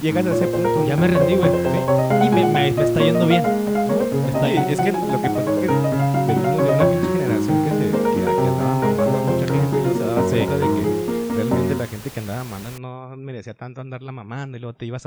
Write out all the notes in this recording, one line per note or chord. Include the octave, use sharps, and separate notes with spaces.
G#2
A#2 C#5
C5
A#2 C5
A#4
D#3
F2
C#5
F2 C5
C5
F2 C#5
C5
C3 C5
C5
C3 C#5
D#5
G#3 F5
F#5
A#2 G#5
F#5
A#2 F#5
A#2 D#5
A#3 C#5
D#5
A#3
F5
G#3 F5
G#3
F5
A#3 C#5
C5
C#3 G#4
C5
C3 D#5
F#3 F#5
F3 F#5
G#5
G#3
G#5
G#2 F#5
D#5
G#2 C#5
C5
C#3 A#4
D#5
C#3
F5
F#3 F5
F#5
F#3
F5
C#3 C#5
D#5
F2 C#5
F#3
G#2
D#3
G#3
A#3 C5
A#4
F#3
A#4
C3
C3
G#3 A#4
C#5
C3
C5
F2 C5
C#3 A#4
F#3 G#4
F4
A#3
F4
F#2 A#4
C5
F#2
A#4
G#2 A#4
F3 G#4
A#3
A#3
F#2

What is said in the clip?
llegas a ese punto, ¿no? ya me rendí, güey. Sí. Y me, me, me está yendo bien. Ajá. Me está Sí, es que lo que pasa es que venimos de una pinche generación que se que, que andaba mamando a mucha gente y luego se daba Sí. cuenta de que realmente la gente que andaba mamando no merecía tanto andarla mamando y luego te ibas